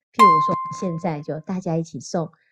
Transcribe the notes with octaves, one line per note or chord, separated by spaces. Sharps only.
C6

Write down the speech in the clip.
譬如说，现在就大家一起诵，